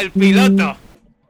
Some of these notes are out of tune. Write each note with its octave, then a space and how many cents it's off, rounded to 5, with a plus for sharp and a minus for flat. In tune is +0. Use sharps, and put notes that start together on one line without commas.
G3 -10